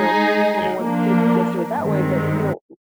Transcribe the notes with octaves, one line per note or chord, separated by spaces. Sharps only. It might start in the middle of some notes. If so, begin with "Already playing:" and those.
Already playing: G#3 D#4 G#4
F3 A#3 D4
G2 D#3 G#3 C4